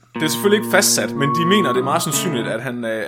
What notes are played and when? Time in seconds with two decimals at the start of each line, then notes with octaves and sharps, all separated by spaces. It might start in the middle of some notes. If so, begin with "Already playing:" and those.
0.16 A#2
1.19 C#6
1.75 B1 F4 D#5
2.13 C#3 A3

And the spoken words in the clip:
det er selvfølgelig ikke fastsat, men de mener, det er meget sandsynligt, at han, øh,